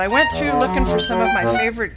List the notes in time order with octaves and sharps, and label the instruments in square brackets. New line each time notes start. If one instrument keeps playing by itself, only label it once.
[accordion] A#5
E2
D3
F#3
F2
G6
F#3
G5
A#2
F#5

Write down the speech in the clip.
I went through looking for some of my favorite